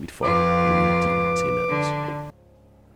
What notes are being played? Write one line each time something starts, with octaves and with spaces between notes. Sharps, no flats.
F2 F4 B4 D6
D3